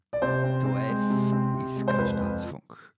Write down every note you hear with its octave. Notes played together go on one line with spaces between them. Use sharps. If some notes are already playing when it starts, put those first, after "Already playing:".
D5
C3 C5
C4
C4
G#3
C3
C4
C3
G#3
C5
F2 B4
F2